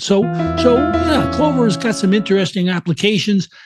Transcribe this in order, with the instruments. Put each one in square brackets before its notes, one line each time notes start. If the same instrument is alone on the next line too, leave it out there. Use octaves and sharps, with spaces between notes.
[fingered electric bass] E3 [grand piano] F4
[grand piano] E4
[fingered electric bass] E2
[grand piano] E4
[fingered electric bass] G#3
[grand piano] F4
[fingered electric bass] E2 [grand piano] E4
[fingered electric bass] E3 [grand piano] C#4